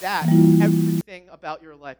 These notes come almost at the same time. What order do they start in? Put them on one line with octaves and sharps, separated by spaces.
E3 A#3 G3 E4 F4